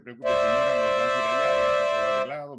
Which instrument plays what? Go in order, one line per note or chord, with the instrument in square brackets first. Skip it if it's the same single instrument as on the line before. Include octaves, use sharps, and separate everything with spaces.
[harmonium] C5 D5 E5